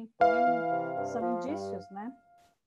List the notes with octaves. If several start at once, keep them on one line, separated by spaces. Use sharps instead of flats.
E3 F5
E3
C3
G2
F3
G2